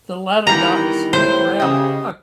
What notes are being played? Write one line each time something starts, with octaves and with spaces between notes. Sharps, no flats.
D#3 E3 G3 B3 A#5
A2 C5
C#3 G4 D#5